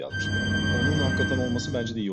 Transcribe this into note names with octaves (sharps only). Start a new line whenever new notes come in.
G1 C#2 F#2 D#3 G6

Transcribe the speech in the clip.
yazmış bir adam. Onun hakikaten olması bence de iyi